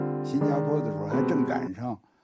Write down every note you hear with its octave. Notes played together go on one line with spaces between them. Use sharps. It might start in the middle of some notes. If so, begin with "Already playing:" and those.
Already playing: D3 G3 C4 F4
D#3 G#3 D4
B2 G#3 C4 G4 B4